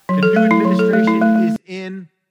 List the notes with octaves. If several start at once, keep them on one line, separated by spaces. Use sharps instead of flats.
F#3
A4
A3
E4
F#3
A4
A3
E4
A3
A3